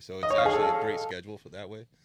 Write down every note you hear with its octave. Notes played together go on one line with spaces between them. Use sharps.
D#5
C#5
F5
G#4
A4